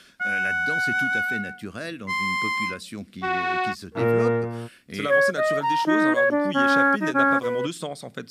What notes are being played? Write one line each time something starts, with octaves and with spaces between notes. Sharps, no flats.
F#5
C6
F#4
A#2 A#4
C#5
D#5
A#5
D#4
C#5
D4
C#4
D#4
C#4
B4